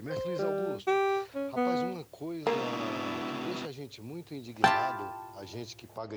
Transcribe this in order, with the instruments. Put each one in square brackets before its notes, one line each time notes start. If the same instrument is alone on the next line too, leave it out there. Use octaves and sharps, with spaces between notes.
[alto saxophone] C5
G3
G4
C#4
B3
[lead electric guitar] C#2 B2 [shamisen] A#3 [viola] D4 E4
[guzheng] E4 F4 G4 [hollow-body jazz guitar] G5 [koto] A5